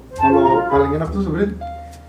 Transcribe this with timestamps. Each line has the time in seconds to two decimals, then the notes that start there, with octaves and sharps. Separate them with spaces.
0.11 C5
0.18 A5
0.30 F4
0.43 A#5
0.49 F4
0.68 G#4 B5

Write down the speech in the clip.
kalau paling enak tuh sebenarnya